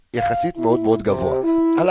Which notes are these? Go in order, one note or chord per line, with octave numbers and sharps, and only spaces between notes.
F5
E4
C3
E4